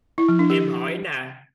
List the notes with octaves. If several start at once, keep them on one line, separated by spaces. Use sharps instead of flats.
E4
F3
D4
G4